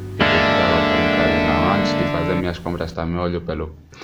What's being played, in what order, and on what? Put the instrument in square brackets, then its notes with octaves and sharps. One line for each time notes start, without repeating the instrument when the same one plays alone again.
[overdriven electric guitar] D3 [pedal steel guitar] G#3 A#3 D4 [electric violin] E5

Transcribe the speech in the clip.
e porque estava caducado. Não, antes de fazer minhas compras também olho pelo,